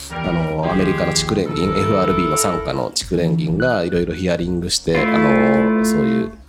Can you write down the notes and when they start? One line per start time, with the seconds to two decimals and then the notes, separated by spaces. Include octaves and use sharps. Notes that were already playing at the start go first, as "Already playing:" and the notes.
0.10 E2 G3 A#4
0.63 D#2 F3 D#4 G4 G#4 C5
1.46 E4 A4 A#4
3.14 E3
3.60 F#6
4.95 A3 E4 F4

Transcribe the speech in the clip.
あのアメリカの地区連銀 FRB の傘下の地区連銀がいろいろヒアリングしてあのそういう